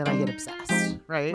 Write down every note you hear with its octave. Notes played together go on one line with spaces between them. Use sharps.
D#3 G3 C4 D4
D#4
F4
F3 G#3 C4 D#4 G4